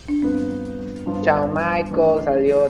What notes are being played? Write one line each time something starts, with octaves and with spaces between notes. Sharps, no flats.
D4
G2 F3 B3 C4
G2 F3 B3
E3 A3 D4